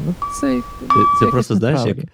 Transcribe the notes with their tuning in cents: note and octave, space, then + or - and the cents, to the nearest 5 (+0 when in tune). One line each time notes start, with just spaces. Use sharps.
D6 -35
D6 -30